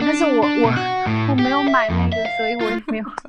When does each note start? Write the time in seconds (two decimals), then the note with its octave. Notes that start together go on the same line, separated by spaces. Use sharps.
0.01 D4
0.43 D4
0.65 B2
0.77 F#4
1.07 A2
1.39 G4
1.68 E5
1.90 F2
2.12 E5
2.26 F5
2.61 F4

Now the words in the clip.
但是我我我没有买那个，所以我也没有